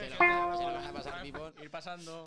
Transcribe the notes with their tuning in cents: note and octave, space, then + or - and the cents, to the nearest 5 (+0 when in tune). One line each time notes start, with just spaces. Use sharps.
F4 +0 F5 +0